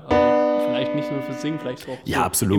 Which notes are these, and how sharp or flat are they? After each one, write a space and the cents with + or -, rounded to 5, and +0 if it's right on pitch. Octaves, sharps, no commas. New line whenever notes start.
B3 +0 D4 +30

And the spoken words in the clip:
Also vielleicht nicht nur fürs Singen, vielleicht auch ja, so absolut.